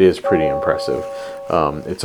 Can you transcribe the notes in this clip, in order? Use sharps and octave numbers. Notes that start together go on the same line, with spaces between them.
C#5 G5 C#6